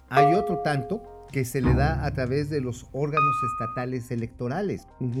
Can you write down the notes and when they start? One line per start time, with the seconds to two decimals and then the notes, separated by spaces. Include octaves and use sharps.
0.17 G#4 F5 D6
1.64 C#2 G#2 C3 D#3
3.17 D#6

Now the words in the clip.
Hay otro tanto que se le da a través de los órganos estatales electorales.